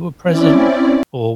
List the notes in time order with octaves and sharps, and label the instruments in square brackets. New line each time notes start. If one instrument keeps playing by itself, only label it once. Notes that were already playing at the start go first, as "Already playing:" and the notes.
[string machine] C4 C#4 E4 D5